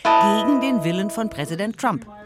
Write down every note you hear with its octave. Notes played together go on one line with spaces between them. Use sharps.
E4 B4 D#5 A5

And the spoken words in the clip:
gegen den Willen von Präsident Trump.